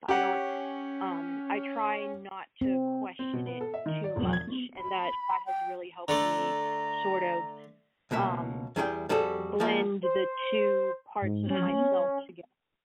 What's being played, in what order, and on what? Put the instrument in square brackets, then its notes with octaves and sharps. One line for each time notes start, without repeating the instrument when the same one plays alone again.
[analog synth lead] C#4 [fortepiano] G4 F#5
[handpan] C4
[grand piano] C4
B2
B3
A4
E5
D#3
D5
E1
G#6
[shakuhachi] B5
G5
[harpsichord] D3 A3 [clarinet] A#5
[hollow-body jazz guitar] C#2 B2 A#3 E5
E2 G3 E4 G#4 B4 G5
F2 G3 F#4 G#4 A4
F3 G3 A#3
[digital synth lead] C5
G#2
C#4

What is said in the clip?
I don't. Um, I try not to question it too much, mm-hmm. and that that has really helped me sort of um, blend the two parts of mm-hmm. myself together.